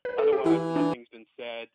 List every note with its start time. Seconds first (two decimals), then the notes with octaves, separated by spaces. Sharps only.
0.05 B4
0.19 A4
0.33 G4
0.46 E3 E4
0.76 D4